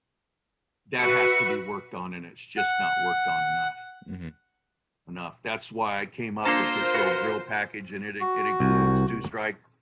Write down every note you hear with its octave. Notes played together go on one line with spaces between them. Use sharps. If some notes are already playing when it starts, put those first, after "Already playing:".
F#4 B4 E5 C#7
F#5
A#3 D4 F4 A4 A#4 C5 A5 A#5
F#4 B4 C6
F#4
C2